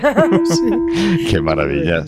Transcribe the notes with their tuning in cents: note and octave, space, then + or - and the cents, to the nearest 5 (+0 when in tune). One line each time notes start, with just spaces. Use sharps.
E4 +30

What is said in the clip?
Sí. Qué maravilla.